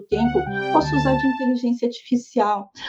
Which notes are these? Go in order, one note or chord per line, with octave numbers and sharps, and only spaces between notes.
D2 F#5
C3 G3 G5
D2 A5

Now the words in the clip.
tempo. Posso usar de inteligência artificial.